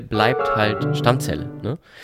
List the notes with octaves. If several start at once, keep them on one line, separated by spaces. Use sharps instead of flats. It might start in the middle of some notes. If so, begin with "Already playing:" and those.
A4 A#4 F#5 D6
G#4 C#5 F5 C#6 E6 F6
F#2 G4
B2 D3
D4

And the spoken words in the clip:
bleibt halt Stammzelle. Ne?